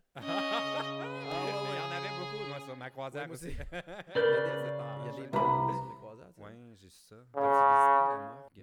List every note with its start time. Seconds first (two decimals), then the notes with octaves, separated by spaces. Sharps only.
0.21 C#4 D#5
0.63 C#3
1.19 G#4
4.15 C#3 A#4 B4 D5 G6
5.33 C2 G4 B4 E5 A#5 B5
7.36 C#3